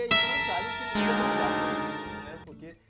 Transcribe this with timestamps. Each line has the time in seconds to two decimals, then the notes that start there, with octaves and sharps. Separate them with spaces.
0.11 A#4 E5 A5
0.95 D2 G#2 C#3 G#3